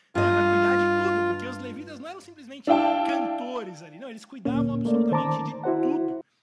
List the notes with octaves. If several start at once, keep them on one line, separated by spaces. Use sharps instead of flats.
G2 F4 D#5
D4 E4 F5 G5 A5
D2 A#2 A#3 C#4
A3 A#3 C#4 D5
D#3 C5 A5 A#5 D6
E4 F#4 C5 F#5